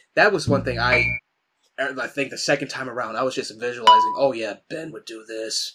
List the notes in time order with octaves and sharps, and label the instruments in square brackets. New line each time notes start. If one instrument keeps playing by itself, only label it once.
[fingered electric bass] A#2 F#3 C4
A#1
[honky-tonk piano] C#7 D7
[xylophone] B5